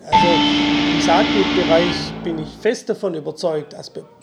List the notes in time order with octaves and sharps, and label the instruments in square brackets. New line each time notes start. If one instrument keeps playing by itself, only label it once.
[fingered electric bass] A1 G3 G#3 [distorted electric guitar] D#2 A4 [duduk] D4 [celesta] A5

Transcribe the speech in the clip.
Also im Saatgutbereich bin ich fest davon überzeugt, dass wir